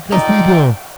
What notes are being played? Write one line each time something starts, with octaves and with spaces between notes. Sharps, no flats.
D#4 F4 A4 D5 G5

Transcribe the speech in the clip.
Castillo.